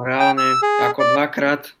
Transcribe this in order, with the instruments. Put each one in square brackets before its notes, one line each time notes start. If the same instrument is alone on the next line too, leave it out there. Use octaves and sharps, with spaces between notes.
[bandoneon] G5
E6
G#4
D5